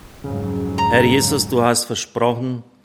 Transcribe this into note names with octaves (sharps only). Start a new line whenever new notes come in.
F2 G#2 C#3 F#3
A#5